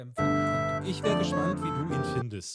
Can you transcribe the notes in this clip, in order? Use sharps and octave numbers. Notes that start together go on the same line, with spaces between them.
G1 G2 D3 A3 E5
F2 D3 F3 A3 D5
C#5
A4
G1 F2 C#3 E3 A#3 G4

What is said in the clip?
empfinden könnte. Ich wäre gespannt, wie du ihn findest.